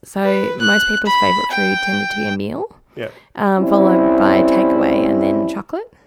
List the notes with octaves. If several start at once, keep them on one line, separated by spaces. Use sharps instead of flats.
B4
F#6
B5
G5
G3 C4 C#4 E4